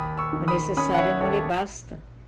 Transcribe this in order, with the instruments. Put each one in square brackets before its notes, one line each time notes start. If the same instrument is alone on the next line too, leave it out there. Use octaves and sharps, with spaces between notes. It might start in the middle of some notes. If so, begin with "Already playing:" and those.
Already playing: [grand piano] D#2 B5 D#6
C#6 E6
D#3
B5 D#6
C#4 B5 D#6
F#5
C#5 E5
D#2 A4 C#5